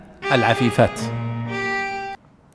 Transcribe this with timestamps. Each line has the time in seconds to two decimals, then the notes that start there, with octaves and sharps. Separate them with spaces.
0.22 G4
0.58 G#4
0.97 A#2
1.49 G4